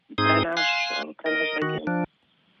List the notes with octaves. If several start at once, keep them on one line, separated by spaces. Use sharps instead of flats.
G#2 C4 D#4 G#4 D#6
F5 G#5 C6 F#6
A#4 D#5
D#3 F#4
F3 D4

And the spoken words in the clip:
pre náš, pre náš region.